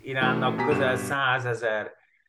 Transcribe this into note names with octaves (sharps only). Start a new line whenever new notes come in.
E3 A3 C#4 F#4
B2 G4 G#5 A#5 B6
G2 B2 G4 E7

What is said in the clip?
Iránnak közel százezer